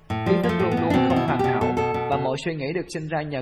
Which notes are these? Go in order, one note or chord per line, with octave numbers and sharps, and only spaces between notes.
A2
F3 G3
F3
A3
A2
B3
A2
D4
B2 C4
B2
E4
B2
B2 G4
B2 A4
B2 A4
B2
B2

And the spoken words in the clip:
Kiến thức luôn luôn không hoàn hảo và mọi suy nghĩ được sinh ra nhờ